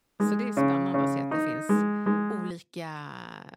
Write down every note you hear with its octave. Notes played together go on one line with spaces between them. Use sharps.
G#3
C#3
C#3
D#4
G#3
G#3